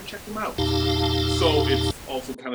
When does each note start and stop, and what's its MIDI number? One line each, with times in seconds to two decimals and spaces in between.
0.58 1.91 40
0.58 1.91 46
0.58 1.91 63
0.58 1.91 67
0.58 1.91 77
0.58 1.91 81